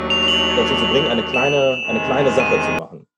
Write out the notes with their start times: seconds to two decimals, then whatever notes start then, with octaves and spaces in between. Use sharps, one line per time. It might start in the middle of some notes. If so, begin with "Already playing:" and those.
Already playing: D#2 D#3 F#3 A3 D4
0.10 F7
0.23 F7
0.28 F#7
1.34 E7
1.87 E2 C3 D#3 G#3
2.40 D#7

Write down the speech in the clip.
dazu zu bringen, eine kleine, eine kleine Sache zu machen.